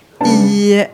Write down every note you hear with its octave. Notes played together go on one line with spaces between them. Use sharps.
C#3 G3 B3 D4 A5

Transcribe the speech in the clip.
i,